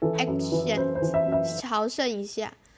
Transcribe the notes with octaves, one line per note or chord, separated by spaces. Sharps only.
E3 A4
F#2
E3 B4
F#2 C5
C5
E3
E5
F#2
E5